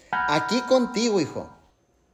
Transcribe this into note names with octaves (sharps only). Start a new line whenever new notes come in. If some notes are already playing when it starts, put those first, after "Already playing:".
F#5 G#5 A#5 B5 F6 G6